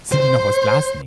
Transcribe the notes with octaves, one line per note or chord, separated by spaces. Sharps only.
C5